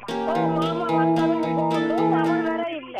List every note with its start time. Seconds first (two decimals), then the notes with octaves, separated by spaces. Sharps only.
0.08 A#3 C#4 G4
0.35 E3
0.62 A#3 E4
0.89 E3
1.16 A#3 E4
1.43 E3
1.71 A#3 E4 A4
1.98 E3
2.24 A#3 E4 A4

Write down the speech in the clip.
ஓ மாமா வந்ததும் கொண்டு அவள் வேற இல்ல.